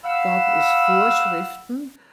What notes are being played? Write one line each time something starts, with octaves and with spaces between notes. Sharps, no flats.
F5 F#5 B5 E6